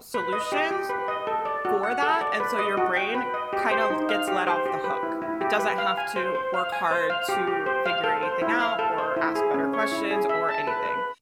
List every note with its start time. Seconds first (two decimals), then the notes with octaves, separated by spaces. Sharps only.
0.14 B4
0.33 D#5
0.52 G4
0.71 G4
0.89 B4
1.08 D#5
1.27 A4
1.45 D5
1.65 F#4
1.83 F#5
2.02 A4
2.21 D5
2.40 B4
2.59 D#5
2.77 F#4
2.97 G5
3.15 B4
3.34 D#5
3.53 G4
3.71 C5
3.90 D#4
4.09 F5
4.28 G4
4.47 C5
4.66 G4
4.84 B4
5.03 E4
5.22 E4
5.41 G4
5.59 B4
5.78 F5
5.97 G#5
6.16 C5
6.35 C5
6.54 F5
6.72 G#5
6.91 C5
7.10 F5
7.29 G4
7.47 G4
7.66 C5
7.86 F5
8.04 A4
8.23 C5
8.42 E4
8.60 F5
8.79 A4
8.98 C5
9.17 E4
9.35 G#4
9.54 C#4
9.73 C#5
9.92 E4
10.11 G#4
10.29 E5
10.49 A5
10.67 B4
10.86 B4